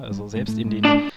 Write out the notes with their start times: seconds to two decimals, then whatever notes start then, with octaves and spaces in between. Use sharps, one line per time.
0.11 G2 G3
0.35 G#2 G#3
0.48 A2 A3
0.66 G#2 G#3
0.84 A2 A3 D4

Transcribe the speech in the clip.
Also selbst in den